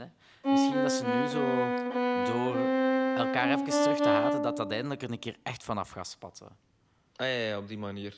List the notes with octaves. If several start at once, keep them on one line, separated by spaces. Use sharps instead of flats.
C#4
C4
B3
B3
B3
C4
C#4
D4
D4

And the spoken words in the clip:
Hè? Misschien dat ze nu zo... Door elkaar even terug te haten, dat dat eindelijk er een keer echt vanaf gaat spatten. Ah, ja, ja, op die manier.